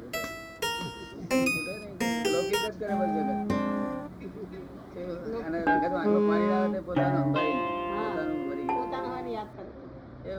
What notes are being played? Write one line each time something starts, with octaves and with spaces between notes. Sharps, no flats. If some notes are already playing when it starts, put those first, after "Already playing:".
E5
A#4
C4
D#6
A#3
G4
A#4
G#3 G5
C4 D4
D4
G#3
C#3 D4 C#5 E5
F4 C5
A5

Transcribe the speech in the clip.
ખૂટે. હજુ ખૂટે નહીં લૌકિક જ કરે બસ જગત. અને વખત આંખમાં પાણી લાવે તે પોતાનું સંભાળી નહીં પોતાનું મરી કરે. એ